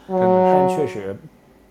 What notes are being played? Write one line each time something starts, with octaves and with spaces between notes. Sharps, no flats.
F#3